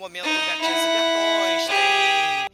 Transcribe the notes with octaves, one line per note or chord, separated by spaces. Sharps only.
D#4
E4 F#5
G4 G#4